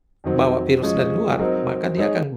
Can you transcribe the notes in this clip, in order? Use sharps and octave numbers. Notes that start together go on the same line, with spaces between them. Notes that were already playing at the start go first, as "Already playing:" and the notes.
F2 D#3 F#3 C4
F3 G#3 C#4
F#3 C4 D#4 A#4
G#3 D#4 G#4 C#5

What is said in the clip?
bawa virus dari luar, maka dia akan